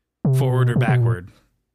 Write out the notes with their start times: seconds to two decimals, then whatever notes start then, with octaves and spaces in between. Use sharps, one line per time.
0.25 C3
0.50 B2
0.76 B2
0.88 B2
1.01 A#2